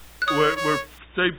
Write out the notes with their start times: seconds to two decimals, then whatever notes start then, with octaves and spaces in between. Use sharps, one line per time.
0.22 F#6
0.27 C#5 D#6
0.56 C#5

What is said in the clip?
We're, we're saved